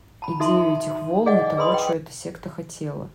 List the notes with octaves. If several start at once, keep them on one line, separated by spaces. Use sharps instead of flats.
A5 B5
D#4 F#4 A4 E5 A5 C6
G#4 D5 D#5 F#5 G#5
G#4 B4 G#5 B5 C6 D#6
G5